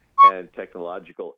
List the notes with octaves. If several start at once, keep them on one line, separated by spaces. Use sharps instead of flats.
C#6